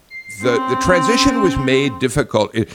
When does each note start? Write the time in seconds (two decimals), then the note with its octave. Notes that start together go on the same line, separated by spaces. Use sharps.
0.10 C7
0.45 C4 C#4